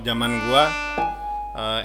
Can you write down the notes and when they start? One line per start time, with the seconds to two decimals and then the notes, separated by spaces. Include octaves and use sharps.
0.13 D4
0.98 G#5